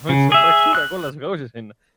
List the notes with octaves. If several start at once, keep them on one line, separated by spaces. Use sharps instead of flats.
C#3
G#4 E5
F#6